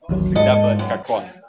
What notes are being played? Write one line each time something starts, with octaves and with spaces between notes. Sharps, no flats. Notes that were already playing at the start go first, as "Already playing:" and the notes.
A1 D#2 F#3
G#2 A4 D#5
F#2